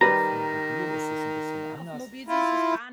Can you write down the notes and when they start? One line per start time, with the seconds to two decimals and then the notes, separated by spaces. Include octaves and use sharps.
0.01 D#3 G3 B4 A#5
2.28 E4 F4